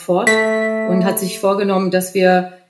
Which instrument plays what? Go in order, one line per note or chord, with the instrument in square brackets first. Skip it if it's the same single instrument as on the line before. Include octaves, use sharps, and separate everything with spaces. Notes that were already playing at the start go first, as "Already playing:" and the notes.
[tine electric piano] A3 [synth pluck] B6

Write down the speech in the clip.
fort und hat sich vorgenommen, dass wir,